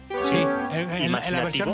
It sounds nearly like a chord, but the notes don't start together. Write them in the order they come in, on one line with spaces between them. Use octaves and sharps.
G4 B3 C#5 A3 C#4